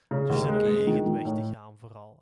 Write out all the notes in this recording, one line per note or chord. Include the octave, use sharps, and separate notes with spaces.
C#3
D#2
G#3
G#3
D#3
D#3
A2